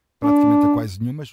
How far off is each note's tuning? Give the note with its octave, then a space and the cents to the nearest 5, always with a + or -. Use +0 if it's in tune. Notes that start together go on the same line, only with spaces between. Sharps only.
D4 -15